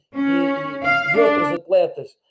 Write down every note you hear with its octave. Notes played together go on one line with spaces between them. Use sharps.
C#4
F5
D4